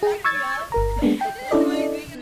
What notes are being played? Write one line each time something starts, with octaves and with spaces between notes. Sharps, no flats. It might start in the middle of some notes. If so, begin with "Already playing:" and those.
G#4 G5
C#6 E6 G#6 A6
G1 A#4 A#5
G#3 A#3 B3 D4
G5
C#4 D4 E4 A4 D5 D#5